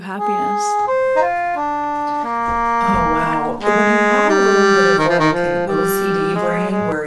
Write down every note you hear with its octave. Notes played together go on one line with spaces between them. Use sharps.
G#4
C5
D#4
F4
D4
A#3
G#3
G3
D#3
F3
D#3
F3
G3
G#3
G#3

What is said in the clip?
happiness? Oh wow. When you have a little bit of like an OCD brain where